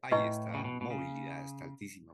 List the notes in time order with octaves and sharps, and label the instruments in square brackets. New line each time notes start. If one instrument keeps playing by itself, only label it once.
[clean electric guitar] A2 [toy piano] E4 B4 D#5 G#5 C#6
[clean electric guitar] C#3
B2
B2
C#3